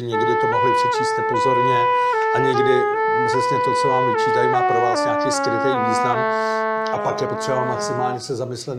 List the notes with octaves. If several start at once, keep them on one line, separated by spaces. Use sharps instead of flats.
A4
B4
A4
B4
A4
G#4
A4
B4
A4
F#4
D4
C#4
B3
A3
G#3
A3
G#3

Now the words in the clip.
někdy to mohli přečíst nepozorně a někdy přesně to, co vám vyčítají, má pro vás nějaký skrytý význam. A pak je potřeba maximálně se zamyslet